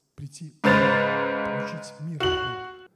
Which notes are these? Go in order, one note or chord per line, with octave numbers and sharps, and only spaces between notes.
G#2 C#3 B4 C5 A6 F7
F#4 F#7